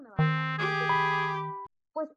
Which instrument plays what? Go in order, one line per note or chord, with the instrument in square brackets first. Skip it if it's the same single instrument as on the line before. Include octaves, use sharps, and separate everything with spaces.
[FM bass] D#3 [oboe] C4
[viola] G4 [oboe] G#4
[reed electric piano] B5